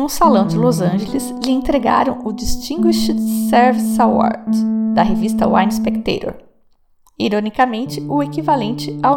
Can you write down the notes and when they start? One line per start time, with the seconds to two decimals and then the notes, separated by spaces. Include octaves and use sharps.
0.24 A3
0.45 E3
0.66 E3
0.77 E3
0.87 G3
1.08 B3
2.78 A3
4.47 A3
7.86 D3